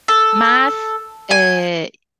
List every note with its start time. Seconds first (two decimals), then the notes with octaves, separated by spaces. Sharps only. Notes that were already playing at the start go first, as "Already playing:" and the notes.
0.08 A4
1.31 G#5